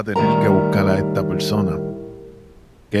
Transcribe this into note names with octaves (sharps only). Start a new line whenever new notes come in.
A2 D#3 G3 A#4 A#5